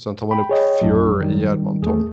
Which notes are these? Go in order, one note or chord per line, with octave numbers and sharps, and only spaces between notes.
G5 B5
G#4 C#5 D#5
A#1 F#2 F#3 D4
D#3 G3
E2 A3 G#4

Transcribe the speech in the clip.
sen tar man upp Fuhr i Edmonton.